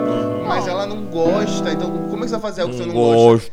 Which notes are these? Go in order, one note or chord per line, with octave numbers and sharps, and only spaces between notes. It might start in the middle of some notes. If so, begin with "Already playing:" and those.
Already playing: B2 A3 D4 A4
E3 G3 B3 E4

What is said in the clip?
Uhum. Mas ela não gosta. Então, como é que você vai fazer algo que você Não não gosta?